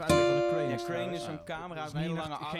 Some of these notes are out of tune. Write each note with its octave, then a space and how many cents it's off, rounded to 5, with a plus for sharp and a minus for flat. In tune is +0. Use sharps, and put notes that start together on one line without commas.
F4 -5 D5 +0